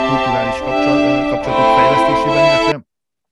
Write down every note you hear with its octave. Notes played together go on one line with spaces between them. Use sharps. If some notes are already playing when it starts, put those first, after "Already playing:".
Already playing: C4 G4 E5 A5
D4 G4 E5
A3 C4 E4 C5 G5
E4 A4 E5